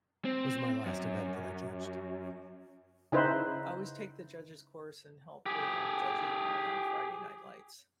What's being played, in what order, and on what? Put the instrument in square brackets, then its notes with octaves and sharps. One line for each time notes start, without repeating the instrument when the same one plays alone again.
[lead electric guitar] C4
F#2
[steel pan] C#3 D#4 E4 B4 C5
[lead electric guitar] G4 G#4